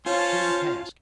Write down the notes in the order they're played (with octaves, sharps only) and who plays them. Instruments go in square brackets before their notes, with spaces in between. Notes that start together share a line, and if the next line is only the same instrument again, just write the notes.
[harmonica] C#4 C5 A5 [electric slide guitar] F4 [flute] C#5